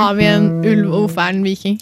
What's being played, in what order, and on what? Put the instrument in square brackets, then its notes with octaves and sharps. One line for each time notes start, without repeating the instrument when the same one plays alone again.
[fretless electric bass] E3